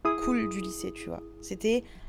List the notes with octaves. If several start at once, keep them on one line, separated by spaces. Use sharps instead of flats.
E4 G#4 D#6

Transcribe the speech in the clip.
cool du lycée, tu vois. C'était